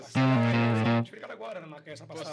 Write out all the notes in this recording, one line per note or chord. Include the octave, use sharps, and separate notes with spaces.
C3
A#2
A#2
A2
A#2